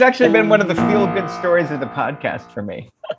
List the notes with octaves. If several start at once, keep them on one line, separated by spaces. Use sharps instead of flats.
E3
A#1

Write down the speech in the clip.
actually been one of the feel-good stories of the podcast for me.